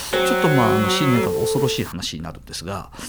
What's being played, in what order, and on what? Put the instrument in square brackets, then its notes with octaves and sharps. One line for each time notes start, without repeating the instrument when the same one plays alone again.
[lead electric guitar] F#3 [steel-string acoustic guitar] C4 [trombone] F#4
[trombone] A4